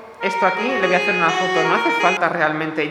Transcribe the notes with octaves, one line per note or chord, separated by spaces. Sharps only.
A#4
A#4
A#4
G#4
F#4
G#4
F#4
G#4
A#4
A#4
A#4
G#4